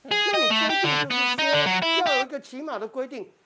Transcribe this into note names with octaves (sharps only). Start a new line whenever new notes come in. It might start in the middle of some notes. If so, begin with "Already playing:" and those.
G#4
D#5
A3
G4
D3
B3
D#4
D3
F#3
E4
G4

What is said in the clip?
嗯，那你规定就是说。要有一个起码的规定，